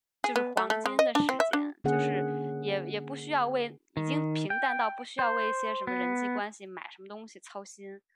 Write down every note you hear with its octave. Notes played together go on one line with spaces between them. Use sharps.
G#4
B3
A3
A3
G#3
D#5
D4
C4
E5
D4
D3 A#3 C#4 G#4 F#5
D#3
G5
C5
B3